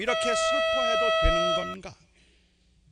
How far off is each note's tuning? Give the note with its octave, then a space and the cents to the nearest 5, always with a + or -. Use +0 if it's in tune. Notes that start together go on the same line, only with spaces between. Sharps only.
E5 -25